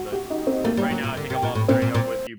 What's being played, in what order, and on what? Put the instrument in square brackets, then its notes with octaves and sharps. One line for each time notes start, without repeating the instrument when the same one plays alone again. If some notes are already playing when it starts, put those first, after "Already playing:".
Already playing: [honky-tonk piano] F#4
G4
D#4
C4
[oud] A3 [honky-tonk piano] A#3
[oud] G3
F#3
A#2
D3
C3
A#2
A2
[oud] A#2 [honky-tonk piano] C4
[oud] A#2
A#2